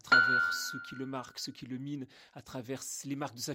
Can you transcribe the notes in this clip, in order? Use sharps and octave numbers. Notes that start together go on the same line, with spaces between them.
F6 F#6